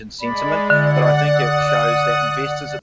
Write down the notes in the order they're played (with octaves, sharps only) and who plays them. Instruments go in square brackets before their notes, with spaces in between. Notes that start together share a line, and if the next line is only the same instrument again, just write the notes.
[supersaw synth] G#3 [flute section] D5 [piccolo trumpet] B5
[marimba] D3 [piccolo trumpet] E4 [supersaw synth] F#5
[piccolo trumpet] D#6